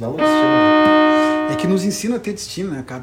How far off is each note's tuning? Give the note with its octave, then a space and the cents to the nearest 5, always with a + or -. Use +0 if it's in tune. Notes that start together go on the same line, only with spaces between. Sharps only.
D#4 -20 F#4 -15